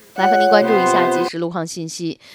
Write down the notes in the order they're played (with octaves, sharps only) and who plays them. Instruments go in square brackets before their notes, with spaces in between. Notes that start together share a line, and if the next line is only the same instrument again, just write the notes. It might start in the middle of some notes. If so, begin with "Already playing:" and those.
[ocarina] F4 [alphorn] C#5 [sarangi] F#5
[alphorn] C3 [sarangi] B3 [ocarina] F4 [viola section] C5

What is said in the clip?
来和您关注一下即时路况信息。